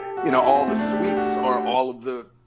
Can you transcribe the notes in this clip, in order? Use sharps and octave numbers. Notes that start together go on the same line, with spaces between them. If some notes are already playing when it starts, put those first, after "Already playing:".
Already playing: G4 A4
F#4
E4
E4
C4
A3
D4
G4
G4
F#4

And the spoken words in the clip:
you know all the suites are all of the